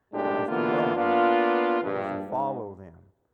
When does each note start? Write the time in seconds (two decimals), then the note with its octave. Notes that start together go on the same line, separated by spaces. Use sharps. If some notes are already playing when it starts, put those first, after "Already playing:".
0.13 B1 F#2 A2 G#3 D4 G4
0.48 D3 E3 A#3 B3 F4
0.95 A#3 B3 D4 F4
1.82 A#1 G2
2.27 G#2